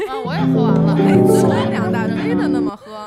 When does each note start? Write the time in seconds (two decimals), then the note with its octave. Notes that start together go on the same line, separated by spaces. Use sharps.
0.25 E2
0.38 C3
0.54 A3
0.69 E2
0.84 D4
0.99 G3
1.14 B2
1.29 A4
1.43 A2
1.59 A2
1.74 F#3
1.89 F#3
2.04 D3
2.18 D3
2.33 D2